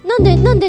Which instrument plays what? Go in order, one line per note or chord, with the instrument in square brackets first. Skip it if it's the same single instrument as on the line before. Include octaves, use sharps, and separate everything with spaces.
[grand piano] C2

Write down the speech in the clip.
なんで？なんで？